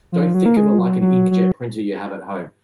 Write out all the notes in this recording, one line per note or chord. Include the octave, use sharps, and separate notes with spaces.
F3
F#3
A#3
G#3
F#3
F#3
F#3